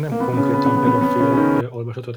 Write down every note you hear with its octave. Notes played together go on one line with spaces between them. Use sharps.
A#3
B3
B3
C#3 C#4
B3
B3
B3
B3
C#4
B3
C#3 C#4
C#4
D#3 D#4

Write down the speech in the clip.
nem konkrétan pedofil olvasatot